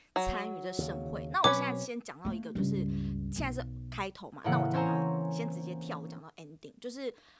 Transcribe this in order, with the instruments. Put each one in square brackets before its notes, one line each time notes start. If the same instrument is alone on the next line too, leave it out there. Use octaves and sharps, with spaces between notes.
[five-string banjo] F#3
[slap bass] D#2 C#3
[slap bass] B2 F#3 C4 [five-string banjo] C#4 B4 C#5 [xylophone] D6
[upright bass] A3 A#3
C#2 G2
B1
[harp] A2 C#3 E3 A#3 F#5
C4 C#4 C5 C#5 G#5 A#5